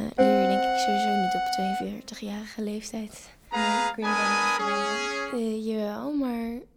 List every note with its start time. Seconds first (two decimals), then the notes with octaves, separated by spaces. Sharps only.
0.18 C4 F#5
3.52 G#4 B4 F5 A#5
4.04 B3 D4 A#4 G#5 B5 D#6
4.59 C#4 G#4